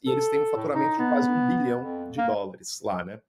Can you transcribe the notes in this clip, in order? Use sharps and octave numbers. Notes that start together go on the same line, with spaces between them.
A4
A2
D#4
B3
F2
A#3